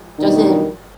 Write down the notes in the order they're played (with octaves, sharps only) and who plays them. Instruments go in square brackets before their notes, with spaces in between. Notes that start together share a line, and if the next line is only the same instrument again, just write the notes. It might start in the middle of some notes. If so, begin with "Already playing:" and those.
[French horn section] B2 D#3 G3 D4 D#4 A#4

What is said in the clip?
就是